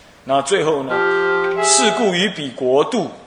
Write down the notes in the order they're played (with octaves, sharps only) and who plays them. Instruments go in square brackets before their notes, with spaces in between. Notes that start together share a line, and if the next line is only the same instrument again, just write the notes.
[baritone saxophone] F3 [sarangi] G4
[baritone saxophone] G#4 [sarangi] E5